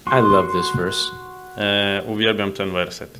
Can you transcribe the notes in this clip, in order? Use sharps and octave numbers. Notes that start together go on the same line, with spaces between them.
F#4 C6 C#6